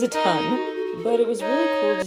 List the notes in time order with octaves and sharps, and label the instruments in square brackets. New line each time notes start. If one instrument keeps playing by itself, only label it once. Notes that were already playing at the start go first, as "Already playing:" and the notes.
Already playing: [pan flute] A#4
[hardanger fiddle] D#4
[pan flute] F#4
A4
F#4
F#4
A4
C5
A#4
[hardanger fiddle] D#4 [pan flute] C#5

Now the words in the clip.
a ton. But it was really cool to